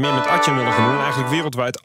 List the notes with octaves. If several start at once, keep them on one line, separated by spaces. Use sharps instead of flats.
D4 B4 E5
D4
A4 D5
G4
A4
D4
A4
A3 B4
A3
D4
G4